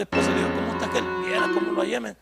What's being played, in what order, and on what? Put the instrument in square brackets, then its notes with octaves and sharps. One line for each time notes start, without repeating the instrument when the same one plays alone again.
[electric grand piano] F2 E7 [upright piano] G#3 C#4 [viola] B3 F4
[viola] F#3 F#4 [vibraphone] B5 C6
[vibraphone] E4 F4 [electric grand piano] C6 F#6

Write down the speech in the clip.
esposo y le digo, ¿cómo está que él? Viera cómo lo hallé,